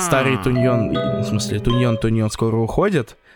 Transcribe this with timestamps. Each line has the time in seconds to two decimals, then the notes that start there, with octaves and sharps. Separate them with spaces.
0.56 C3 G3 E5
0.95 B2 G3 G#3 B4 E5 D#6
1.70 C#5 C6